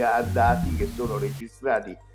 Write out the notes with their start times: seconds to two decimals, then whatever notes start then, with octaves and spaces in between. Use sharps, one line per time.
0.23 F#2
0.47 F3
0.63 D#2
0.80 A#3
1.04 C#3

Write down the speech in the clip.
a dati che sono registrati